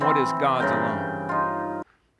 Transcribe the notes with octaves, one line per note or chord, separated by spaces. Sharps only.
E3 C4
G2 C#3 A#4 G5
D#4 F4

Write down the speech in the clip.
what is God's alone.